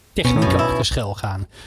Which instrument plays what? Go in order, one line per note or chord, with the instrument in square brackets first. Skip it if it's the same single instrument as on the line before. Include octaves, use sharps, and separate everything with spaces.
[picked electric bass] B2 [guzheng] C#4
[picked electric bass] A2
[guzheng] B2
[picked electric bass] F#2
[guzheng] E4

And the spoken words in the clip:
technieken achter schuil gaan.